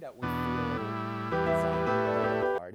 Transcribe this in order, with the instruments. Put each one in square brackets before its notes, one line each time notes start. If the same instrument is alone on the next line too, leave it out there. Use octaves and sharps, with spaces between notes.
[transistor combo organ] E2 B2 B3 D4
A2 G3 E4
[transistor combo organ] E2 E3 G3 [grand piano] G4 B4
[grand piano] B4 E5
G4 B4
[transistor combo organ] A2 A3 E4 [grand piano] G4 B4
[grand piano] A4 D5
G4 B4
G4 B4